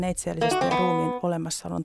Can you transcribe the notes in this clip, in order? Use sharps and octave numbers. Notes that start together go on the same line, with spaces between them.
A#3
F#4
C4
B3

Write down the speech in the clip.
neitseellisestä ja ruumiin olemassaolon